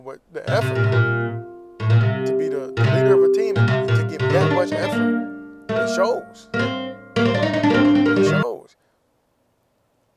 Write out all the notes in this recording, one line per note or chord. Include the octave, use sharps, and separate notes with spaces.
C3
C3
A#2
C3
A#2
A2
A#2
C3
A#2
C3
A#2
C3
A#2
C3
D3
D#3
D4
D#4
D4
A#3
A3
A#3
A#3
C4
A#3
C4
D4
D#4
D#4
D4
A#3
C4
C4
C4
A#3
G3
D#3